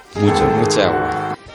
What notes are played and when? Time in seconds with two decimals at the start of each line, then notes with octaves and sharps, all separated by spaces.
0.16 G#4
0.27 G#1 G#2 D#3 A4
0.57 G#4
0.86 F#4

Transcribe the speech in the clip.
Mucha. Mucha agua.